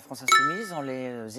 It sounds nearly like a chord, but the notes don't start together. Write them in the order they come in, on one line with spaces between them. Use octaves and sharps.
C#7 E6 A6